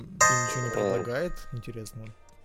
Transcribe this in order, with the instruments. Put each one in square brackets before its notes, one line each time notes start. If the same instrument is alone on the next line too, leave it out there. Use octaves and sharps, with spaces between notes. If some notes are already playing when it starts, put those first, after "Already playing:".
[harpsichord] C5 D#5 A5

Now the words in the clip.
фильм ничего не предлагает, интересно,